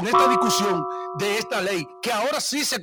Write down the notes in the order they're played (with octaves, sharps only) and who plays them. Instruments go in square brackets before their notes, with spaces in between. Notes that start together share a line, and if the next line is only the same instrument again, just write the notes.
[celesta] F#4 F5 B5 C#6 D6 E6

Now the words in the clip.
en esta discusión de esta ley, que ahora sí se